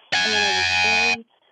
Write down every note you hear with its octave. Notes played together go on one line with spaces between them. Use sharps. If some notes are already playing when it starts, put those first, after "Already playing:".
F#5 G#5